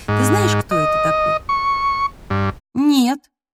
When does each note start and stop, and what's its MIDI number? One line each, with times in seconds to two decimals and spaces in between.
0.08 0.61 44
0.71 1.37 75
1.49 2.06 85
2.30 2.50 43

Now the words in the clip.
Ты знаешь, кто это такой? Нет,